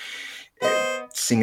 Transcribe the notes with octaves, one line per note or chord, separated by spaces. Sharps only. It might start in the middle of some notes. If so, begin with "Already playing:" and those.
B3 C5 D#5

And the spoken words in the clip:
Eh, sin